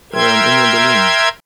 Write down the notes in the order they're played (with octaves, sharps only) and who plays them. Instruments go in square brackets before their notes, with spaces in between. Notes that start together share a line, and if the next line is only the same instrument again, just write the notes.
[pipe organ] A#4 E5 G5 C6 G#6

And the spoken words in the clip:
Ähm, Union Berlin.